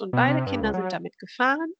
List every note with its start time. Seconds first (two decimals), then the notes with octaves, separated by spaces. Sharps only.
0.13 B2
0.27 C3
0.47 G2
0.61 C#2
0.74 F#3